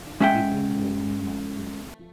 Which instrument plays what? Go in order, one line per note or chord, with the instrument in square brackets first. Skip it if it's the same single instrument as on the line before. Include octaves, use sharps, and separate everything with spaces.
[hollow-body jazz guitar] G#3 C#4 E5 F#5 G5